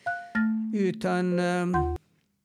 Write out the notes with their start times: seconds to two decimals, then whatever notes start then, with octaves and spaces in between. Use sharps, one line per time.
0.06 F5 F#6
0.35 A3 F6 A6 A#6
1.32 C5
1.73 D#2 F4 F#5 C6 G6